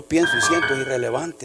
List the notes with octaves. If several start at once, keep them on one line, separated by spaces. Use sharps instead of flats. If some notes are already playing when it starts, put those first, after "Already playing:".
G6
G#6
D6
C#7
F#6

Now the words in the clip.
pienso y siento es irrelevante,